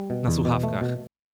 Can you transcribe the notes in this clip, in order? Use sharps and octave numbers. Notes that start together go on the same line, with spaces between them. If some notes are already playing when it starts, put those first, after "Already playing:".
Already playing: G3
B2
E2
B2
A3
B2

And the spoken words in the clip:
na słuchawkach.